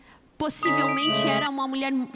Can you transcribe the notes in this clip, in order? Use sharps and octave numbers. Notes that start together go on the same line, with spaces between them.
D3 C#4 D#4 D#6 B6
D7
C#3 G#3 A3 F#7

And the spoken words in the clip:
Possivelmente era uma mulher